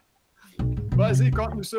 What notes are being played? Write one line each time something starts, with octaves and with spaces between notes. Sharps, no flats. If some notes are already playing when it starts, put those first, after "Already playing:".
B1
G#2
B2 F#3
C3
D2